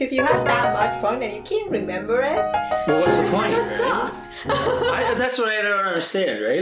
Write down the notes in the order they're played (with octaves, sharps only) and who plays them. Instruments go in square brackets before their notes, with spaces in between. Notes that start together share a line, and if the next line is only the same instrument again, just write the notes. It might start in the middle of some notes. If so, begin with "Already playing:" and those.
[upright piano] C#5
C#2 B2 A#3 B4 D#5
C#5 F5
D#5 F#5
F5 G#5
F2 D#3 G#3
D#5 F#5
F5 G#5
D#5 F#5
C#5 F5
C#2 B2 G#3 F4 G#4
F1 D#2 C#3